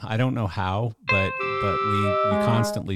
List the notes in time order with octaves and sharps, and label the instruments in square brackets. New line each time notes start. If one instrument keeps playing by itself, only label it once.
[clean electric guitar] C5
[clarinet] G4 [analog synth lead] E6
[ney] D#5
[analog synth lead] G#3